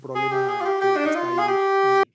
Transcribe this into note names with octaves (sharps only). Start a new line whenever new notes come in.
G#4
G4
G#4
F4
G4
G4
D4
D#4
F4
G#4
G4